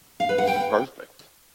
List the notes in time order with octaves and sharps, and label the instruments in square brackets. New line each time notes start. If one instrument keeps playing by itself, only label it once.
[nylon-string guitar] F5
B4
F#5
G5